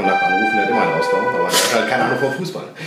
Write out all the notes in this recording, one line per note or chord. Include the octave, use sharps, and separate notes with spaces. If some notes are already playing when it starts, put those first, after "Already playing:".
G5
B4
G6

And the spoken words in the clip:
und Nacht anrufen, der hat immer einen rausgehauen, aber der hat halt keine Ahnung vom Fußball.